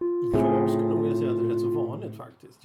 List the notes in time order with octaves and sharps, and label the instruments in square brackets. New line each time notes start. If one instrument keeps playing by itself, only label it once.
[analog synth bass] F4
[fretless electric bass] A2 [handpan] C#3 C4 G#4